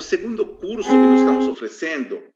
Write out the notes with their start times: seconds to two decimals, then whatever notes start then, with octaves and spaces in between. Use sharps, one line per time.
0.84 C4 G#4